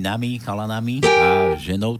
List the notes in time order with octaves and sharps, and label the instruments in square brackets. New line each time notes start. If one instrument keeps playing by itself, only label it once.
[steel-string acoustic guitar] G4 A#4 G5 G#5